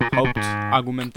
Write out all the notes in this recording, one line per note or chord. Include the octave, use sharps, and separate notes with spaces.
A#2
C3
B2
G#2